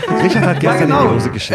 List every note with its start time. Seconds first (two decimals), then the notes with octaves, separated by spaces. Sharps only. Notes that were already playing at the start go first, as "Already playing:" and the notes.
0.08 A3 B3 E4 F#4
0.34 C#3 G#3 A3 A6 D7
0.65 E4 F#4 C#5
0.93 F2 G3
1.08 D7